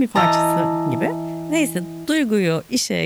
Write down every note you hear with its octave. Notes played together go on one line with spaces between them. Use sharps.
E3 D#5 A5 A#5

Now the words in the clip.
bir parçası gibi. Neyse Duygu'yu işe